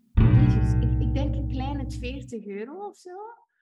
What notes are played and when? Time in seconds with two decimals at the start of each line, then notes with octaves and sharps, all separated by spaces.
0.17 B1 A2